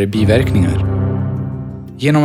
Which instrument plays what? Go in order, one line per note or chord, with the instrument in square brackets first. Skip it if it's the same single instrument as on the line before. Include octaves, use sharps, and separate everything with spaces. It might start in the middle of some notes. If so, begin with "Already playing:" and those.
[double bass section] D2 G2 C3